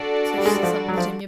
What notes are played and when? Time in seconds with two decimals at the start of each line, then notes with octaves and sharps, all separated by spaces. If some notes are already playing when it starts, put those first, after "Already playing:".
Already playing: D4 F#4 A4 D5
0.38 G3
0.46 G#3
0.55 G3
0.63 F3
0.88 F#3
0.97 F3